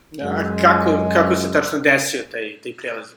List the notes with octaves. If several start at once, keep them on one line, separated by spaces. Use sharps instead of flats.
F#2 G#3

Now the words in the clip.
A kako, kako se tačno desio taj, taj prelaz?